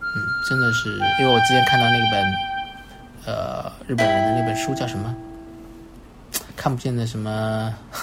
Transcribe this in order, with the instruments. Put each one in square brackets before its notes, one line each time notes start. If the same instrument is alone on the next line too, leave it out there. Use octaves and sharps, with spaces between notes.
[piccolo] F6
G5
[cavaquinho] E4 G5 B5